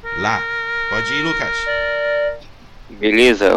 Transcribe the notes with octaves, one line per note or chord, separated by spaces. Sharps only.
A#4
D5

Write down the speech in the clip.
lá. Pode ir, Lucas. Beleza,